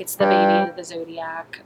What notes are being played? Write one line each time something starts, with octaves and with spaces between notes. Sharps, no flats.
G2 G3 G5